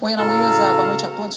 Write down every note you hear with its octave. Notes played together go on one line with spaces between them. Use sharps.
A2 C#3 F#4 A4 F5 A#5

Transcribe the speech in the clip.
Oi, Ana Luísa, boa noite a todos